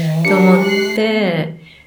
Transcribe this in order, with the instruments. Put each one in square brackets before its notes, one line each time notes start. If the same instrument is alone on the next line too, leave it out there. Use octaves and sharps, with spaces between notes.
[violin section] D4 A#4 [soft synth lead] G4 [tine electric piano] C#7
[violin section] F#6 C7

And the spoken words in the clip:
と思って、